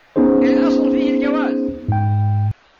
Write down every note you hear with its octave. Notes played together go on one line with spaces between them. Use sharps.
B3 C#4 D#4 G#4 C5
G#2 G5